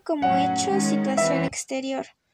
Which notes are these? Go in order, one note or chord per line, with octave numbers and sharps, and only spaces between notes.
A2 F#3 C#4 F#5
D#3 G#3 C#4
E3 C4 E5